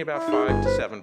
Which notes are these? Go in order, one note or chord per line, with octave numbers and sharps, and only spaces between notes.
E4
D#4 G#4
G1 G#5
B4 C5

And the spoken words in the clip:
about five to seven